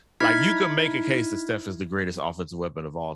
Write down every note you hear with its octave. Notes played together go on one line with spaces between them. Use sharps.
D#4 E4 F6 G#6 B6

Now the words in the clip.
Like you can make a case that Steph is the greatest offensive weapon of all